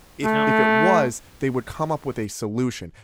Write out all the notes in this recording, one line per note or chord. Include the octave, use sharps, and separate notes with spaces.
A3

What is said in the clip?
if, No. if it was, they would come up with a solution.